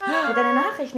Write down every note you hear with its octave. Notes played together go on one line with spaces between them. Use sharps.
G4
C#5
F5
C#5